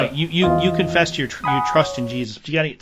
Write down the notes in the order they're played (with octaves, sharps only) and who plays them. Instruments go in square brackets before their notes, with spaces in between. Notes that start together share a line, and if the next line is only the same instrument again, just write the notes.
[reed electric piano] E2 E3 F4 D#5
F#5 G#5 B5 D#6
C#5